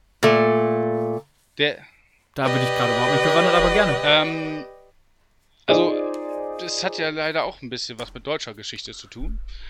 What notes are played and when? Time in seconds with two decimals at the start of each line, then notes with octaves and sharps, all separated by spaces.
0.23 A#2 A3
2.42 G4 B4 D5 D#5
5.69 D#4 F4 G#4 C5 D5